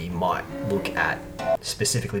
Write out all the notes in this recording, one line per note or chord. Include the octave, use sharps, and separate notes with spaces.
E2 A2
D3 F3 C#4
E3 F#3 D4
A3 C4 F#4